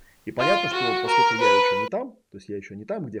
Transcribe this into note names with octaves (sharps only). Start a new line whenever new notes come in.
F4
F#4
A#4
B4